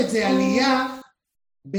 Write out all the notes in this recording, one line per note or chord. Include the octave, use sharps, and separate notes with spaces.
C4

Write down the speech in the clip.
את זה עלייה